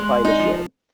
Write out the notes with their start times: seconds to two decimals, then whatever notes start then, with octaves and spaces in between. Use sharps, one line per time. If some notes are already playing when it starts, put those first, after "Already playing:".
Already playing: G#3
0.25 D#4
0.39 F3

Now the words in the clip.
paylaşıyorum.